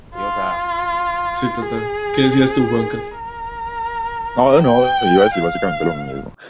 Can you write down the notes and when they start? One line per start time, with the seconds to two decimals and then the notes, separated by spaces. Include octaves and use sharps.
0.14 F4
1.62 G#4
3.12 A#4
4.59 G5
5.34 F5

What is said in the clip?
¿sí? O sea... Sí, total. ¿Qué decías tú, Juanca? No, no, iba a decir básicamente lo mismo.